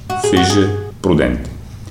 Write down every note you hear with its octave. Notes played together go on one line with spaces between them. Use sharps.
F#4
G#4
F#4
G#4